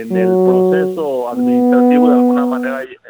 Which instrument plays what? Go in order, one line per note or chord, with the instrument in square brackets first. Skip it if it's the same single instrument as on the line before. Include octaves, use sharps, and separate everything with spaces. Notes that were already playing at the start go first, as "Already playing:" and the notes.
[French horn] F#3
B3